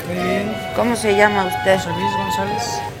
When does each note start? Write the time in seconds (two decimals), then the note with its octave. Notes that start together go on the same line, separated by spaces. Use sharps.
0.15 D#5 F5
0.44 E5 F#5
1.01 F#5 G#5
1.87 A5 B5
2.44 G#5 A#5